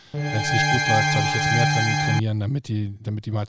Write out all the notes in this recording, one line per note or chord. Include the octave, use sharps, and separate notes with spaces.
D3 G5 G#5 C7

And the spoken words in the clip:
wenn es nicht gut läuft, soll ich jetzt mehr trainieren, damit die, damit die mal